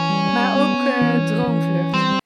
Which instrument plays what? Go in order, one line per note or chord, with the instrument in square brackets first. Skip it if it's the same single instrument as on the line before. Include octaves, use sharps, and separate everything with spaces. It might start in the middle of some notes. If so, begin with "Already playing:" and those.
Already playing: [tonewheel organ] E3 [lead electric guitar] C#4
[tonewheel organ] G3
B3
E3
E3
[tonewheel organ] G3 [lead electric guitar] C4